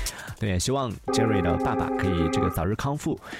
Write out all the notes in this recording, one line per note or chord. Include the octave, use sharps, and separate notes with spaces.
C4 G4 G#4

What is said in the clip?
对，也希望 Jerry 的爸爸可以这个早日康复。